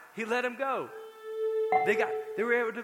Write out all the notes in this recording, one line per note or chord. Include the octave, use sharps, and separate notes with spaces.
A4
F#5